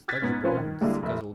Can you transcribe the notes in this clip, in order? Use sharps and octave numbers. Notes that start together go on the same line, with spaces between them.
F6 F#6 G#6 A6 B6
G#2 B3 C#4
F3 C4 C#4 F4 A#4 B4
D#3
D3 G3 G#3 A#3 D4 E4
F1 E5